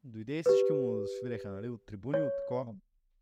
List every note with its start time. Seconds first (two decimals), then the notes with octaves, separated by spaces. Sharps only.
0.46 G4 B4
2.14 C#5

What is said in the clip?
дойде и всички му свиреха, нали, от трибуни, от такова.